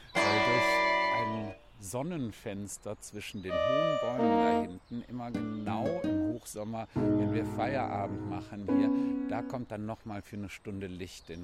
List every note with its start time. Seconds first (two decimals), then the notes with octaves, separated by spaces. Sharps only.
0.15 F#2 E4 D5 B5 C7
3.49 D5 D#5
4.19 A#3 D#4
5.34 D4
5.67 A2
5.86 C#5
6.04 D#4
6.96 B1 G#2
8.68 B3 C#4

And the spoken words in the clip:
weil durch ein Sonnenfenster zwischen den hohen Bäumen da hinten, immer genau im Hochsommer, wenn wir Feierabend machen hier, da kommt dann nochmal für eine Stunde Licht hin.